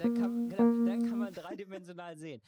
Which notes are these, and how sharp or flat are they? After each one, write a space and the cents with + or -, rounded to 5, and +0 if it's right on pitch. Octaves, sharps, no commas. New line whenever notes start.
A#3 +20
A#3 +5